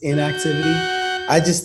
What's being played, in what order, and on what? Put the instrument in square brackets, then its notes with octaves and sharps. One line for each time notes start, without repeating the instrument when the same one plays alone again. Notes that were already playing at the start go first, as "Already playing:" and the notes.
[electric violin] F#4 G6
[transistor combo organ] F#5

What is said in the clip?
inactivity. I just